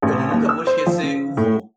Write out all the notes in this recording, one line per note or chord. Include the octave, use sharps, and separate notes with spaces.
A1
D#2
E6
C5
F3
C#3
A2